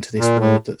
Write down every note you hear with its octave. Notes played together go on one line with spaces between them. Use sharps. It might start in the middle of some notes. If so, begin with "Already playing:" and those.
A#2
A2